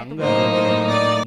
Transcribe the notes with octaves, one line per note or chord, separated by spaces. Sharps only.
A2 F#3 A#3 D#4 C5
C5
D5